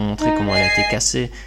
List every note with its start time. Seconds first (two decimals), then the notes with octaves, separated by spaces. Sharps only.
0.18 D#4
0.50 D#5 G#5 C7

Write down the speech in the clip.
montrer comment elle a été cassée